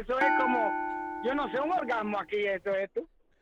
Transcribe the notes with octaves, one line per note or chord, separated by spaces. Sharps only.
D#4 F4 G5 A5 F#6 C#7